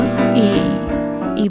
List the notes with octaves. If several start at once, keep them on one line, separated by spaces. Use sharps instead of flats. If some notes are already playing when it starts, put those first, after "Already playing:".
Already playing: A#2 G3 B3 E4
A#2 G3 B3 E4
E3 A#3 D4
E3 A#3 D4
F#3 C#4 E4